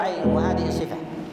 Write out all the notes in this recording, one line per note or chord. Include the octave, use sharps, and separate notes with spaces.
E2 B2 G#3 B3